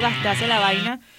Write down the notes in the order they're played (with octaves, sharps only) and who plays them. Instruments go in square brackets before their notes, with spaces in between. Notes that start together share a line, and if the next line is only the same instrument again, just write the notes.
[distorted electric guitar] D3
C3
G#2
B2
D#3
D3
F3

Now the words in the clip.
gastarse la vaina